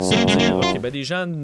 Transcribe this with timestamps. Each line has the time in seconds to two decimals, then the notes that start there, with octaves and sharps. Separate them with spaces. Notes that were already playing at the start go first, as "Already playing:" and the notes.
Already playing: F#2
0.11 G#3
0.16 A#3
0.28 G#3
0.39 A#3
0.62 F4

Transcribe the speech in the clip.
ça, de dire, OK, ben, des gens